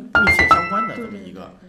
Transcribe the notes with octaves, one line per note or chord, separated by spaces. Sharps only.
F6
C7
B6
E6